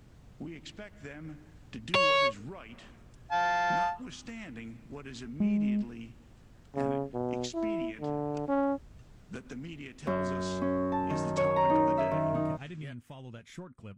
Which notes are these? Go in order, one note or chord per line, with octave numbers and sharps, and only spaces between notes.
C#5
F5 A5
G#3
C#3
B2
E4
D3
C#4
F#2
C#4
A5
D#3
C#5
A#5
D#4
E5
D#3
D#4